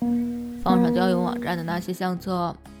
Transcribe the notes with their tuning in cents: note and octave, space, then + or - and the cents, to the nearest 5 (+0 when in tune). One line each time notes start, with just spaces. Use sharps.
A#3 +45
A#3 +45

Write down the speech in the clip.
放上交友网站的那些相册，